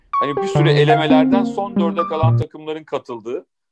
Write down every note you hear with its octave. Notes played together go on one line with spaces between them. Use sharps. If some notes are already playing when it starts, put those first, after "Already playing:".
C#6
G4
D3
F5
C4
A#3
G3
D6
A#2